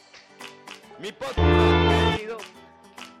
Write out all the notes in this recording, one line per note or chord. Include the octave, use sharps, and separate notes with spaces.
E2 D4 F4 A4